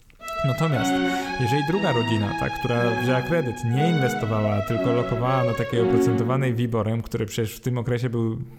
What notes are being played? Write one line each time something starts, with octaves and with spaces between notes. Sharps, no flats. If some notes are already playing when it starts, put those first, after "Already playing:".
E5
F#3 C#4 F#5
G#5
E3 B3 A#5
G#5
F#3 B3
D#3 G#3 B3 F#5
E5
F#3 C#4
C#5
F#3 A#3 C#4 F#4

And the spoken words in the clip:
Natomiast jeżeli druga rodzina, ta, która wzięła kredyt, nie inwestowała, tylko lokowała na takiej oprocentowanej WIBORem, który przecież w tym okresie był